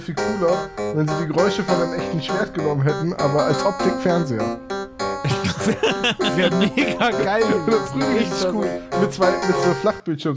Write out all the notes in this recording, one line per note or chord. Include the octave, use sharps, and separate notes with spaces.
G#2 G4 A#4
D#3 G3
G#2
D#3 G3
G2 G4 A#4
D#3 G3 C4 D#4
G2
D#3 G3
G2
G3
G2 C#4
C4
G3 C4
C#4
A#2 C4
G3
A#2
G3
G2 C#4
G3
G2
G3
F2 C4
C3 G3
F2
C3 G3
G#2 C#4
G3 C#4
G#2 C4 D#4
G3
F2
C#3 F3
F2 C#4 F4
G4 A#4
C#3 F3
G4 A#4